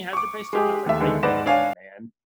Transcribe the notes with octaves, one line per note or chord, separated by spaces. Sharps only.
C#6 D6
G#3 G4 G#4
D#2 A3 E5
D3 D#3 G#3 B3 A4
G#2 B4 D5 F#5 A#6 E7
D4 C#5 F5 G#5